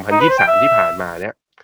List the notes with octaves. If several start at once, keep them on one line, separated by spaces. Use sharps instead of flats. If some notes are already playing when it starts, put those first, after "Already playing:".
D#4
B4
C5
G5
E5